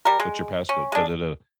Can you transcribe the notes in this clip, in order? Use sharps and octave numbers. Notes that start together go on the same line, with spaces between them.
G3 A#4
G#3
C#4
G#3 D4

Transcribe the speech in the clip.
what's your passcode? Da da da.